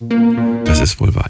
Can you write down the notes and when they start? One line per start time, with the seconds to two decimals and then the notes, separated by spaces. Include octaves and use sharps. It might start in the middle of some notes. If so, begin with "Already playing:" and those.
Already playing: A#2
0.11 A#3
0.38 A#2
0.66 D#4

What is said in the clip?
Das ist wohl wahr.